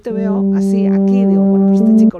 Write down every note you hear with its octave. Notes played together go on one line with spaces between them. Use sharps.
G3
A3